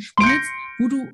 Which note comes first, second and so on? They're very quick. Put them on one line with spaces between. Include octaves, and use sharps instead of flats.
C6 D7 G6 C#7 A#6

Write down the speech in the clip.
spielst, wo du